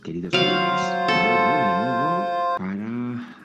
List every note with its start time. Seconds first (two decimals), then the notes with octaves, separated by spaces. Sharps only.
0.33 F#3 F4 C5 F5
1.08 A4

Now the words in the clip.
queridos oyentes. Vuelvo de nuevo para